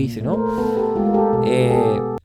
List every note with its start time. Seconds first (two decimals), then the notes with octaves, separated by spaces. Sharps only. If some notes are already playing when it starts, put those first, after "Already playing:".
Already playing: A#2
0.21 A3
0.33 A#4 C5
0.58 B3 A4 B4
0.77 G4 A4
0.96 G#3 F4 G4
1.07 A#4
1.14 G4 A4
1.33 B2 G4 A4
1.61 G#4
1.70 B3 G4 A4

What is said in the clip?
hice, ¿no? Eh,